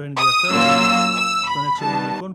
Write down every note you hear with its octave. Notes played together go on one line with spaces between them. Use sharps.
D#6
A#2 F#3 A#3 C#4 F4 E6
E6
B5
D#3 G3 B3 A5